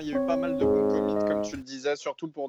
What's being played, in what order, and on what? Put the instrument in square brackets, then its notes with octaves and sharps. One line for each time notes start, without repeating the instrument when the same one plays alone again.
[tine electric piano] C4 C#5
[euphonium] G#2 [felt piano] G#4
[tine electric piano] D#5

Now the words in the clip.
Il y a eu pas mal de bons commits, comme tu le disais, surtout pour